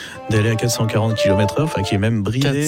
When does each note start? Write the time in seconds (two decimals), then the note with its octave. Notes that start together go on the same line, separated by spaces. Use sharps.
0.15 C4
0.34 C#3
0.54 G3
0.73 B2
0.92 C4
1.10 D5
1.29 A4
1.45 E4
1.64 A4
1.83 F5